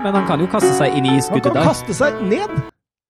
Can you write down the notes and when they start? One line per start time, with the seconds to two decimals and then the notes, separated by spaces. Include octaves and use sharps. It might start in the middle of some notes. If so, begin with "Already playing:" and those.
Already playing: G#1 G#4
0.15 F#2
0.61 C#3 F#4
1.08 A4
1.56 B2
2.03 A3
2.49 E4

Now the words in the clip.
Men han kan jo kaste seg inn i Han kan der. kaste seg ned.